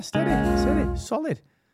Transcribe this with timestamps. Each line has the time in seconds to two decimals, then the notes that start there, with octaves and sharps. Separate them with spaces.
0.15 C#3 G#3 A#3 C#4
0.29 G#1 F#5
0.43 E1 B1 F4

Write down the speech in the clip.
Steady, steady, solid.